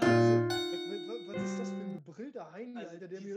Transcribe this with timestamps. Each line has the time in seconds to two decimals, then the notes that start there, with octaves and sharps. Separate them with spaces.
0.02 A#2 D#4 F4
0.50 F#5
1.34 G3 F#4 C5